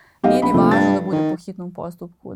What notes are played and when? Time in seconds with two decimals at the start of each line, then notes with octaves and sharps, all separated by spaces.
0.24 B1 G4 D#5 F5
0.42 A#1 B5
0.54 C3 F3 A3
0.71 G2 A6
1.12 D#3